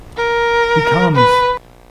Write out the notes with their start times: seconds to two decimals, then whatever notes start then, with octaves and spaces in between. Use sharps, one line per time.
0.17 A#4
1.15 B4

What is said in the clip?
He comes